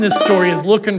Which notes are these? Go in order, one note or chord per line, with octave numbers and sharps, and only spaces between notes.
D4 F#4 D5 D#5 F#5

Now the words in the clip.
this story is looking